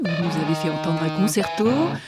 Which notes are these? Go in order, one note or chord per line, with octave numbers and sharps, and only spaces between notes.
D5 D#5
F#3 G#3
D#3 D#4
E5 G#5
A2 C#3